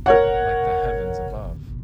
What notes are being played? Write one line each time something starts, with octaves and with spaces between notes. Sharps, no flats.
A#4 C#5 F#5